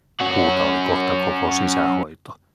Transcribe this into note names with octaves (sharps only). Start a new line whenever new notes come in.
C#4 F#4